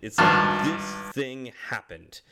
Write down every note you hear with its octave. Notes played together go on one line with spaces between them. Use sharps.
G#1 G2 A5 F6